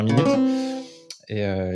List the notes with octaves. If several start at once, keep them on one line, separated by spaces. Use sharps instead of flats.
C#3
E3
C#4
C4